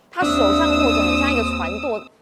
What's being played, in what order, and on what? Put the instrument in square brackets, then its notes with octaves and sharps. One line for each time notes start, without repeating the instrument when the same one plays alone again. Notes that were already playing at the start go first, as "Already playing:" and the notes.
[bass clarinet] D#2 [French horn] C4 [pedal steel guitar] D4 E5 [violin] D#6 E6